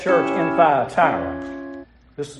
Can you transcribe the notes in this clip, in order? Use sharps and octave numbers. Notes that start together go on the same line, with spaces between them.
C#4 E4 G4 C#5 G5
C#4 F4 C#5 E5